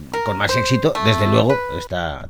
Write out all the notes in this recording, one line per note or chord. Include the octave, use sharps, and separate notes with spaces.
A#4
C5
A3
B4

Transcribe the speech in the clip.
con más éxito, desde luego está